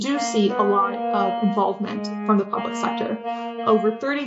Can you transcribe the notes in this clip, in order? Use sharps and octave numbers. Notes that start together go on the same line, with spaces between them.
A#3
B3
A#3
G#3
A#3
A#3
A#3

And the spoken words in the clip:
do see a lot of involvement from the public sector. Over 30